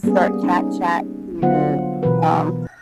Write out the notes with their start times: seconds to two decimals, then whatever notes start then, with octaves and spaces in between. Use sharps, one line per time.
0.03 G3 A#3 B3 C#4 G#4
0.44 C#4 D#4
1.42 D3 F#3 B3 F4 C5 F#5
2.03 B2 E3 A#4 B4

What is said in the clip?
start Cat Chat in um,